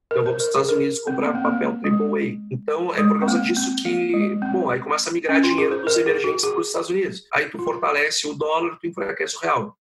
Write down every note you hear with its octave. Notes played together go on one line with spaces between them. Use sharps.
A#4
C5
A#4
G#4
A#4
C4
A#3
C4
A#3
G#3
G#3
C4
A#3
C4
A#3
G#3
C4
C#4
F4
G#4
C5
A#4
G#4
F#4
G#4
F4